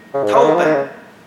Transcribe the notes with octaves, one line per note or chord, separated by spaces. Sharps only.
C#3
G#2
C#3
D#3
F3
D#3
C#3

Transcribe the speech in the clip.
陶本